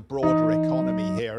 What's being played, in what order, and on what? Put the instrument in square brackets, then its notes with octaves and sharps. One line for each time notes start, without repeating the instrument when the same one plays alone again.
[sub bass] E3 [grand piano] D#4
[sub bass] F#3